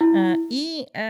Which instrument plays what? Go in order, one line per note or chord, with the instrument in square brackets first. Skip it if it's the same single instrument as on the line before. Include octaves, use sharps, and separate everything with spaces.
[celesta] E4